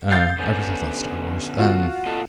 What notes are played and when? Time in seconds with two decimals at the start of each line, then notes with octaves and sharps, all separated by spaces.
0.11 F5 G6 A6 C7
0.38 D3 B3 C#4
1.59 F4 F#4
2.06 A#2 A4 D#5